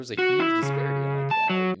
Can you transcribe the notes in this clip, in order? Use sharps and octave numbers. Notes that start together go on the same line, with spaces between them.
F#4
E4
C#3
A5
F#3